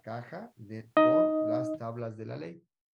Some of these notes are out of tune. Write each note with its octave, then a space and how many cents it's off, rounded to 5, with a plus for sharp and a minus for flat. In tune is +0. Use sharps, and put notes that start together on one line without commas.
D#4 +0 D#5 +10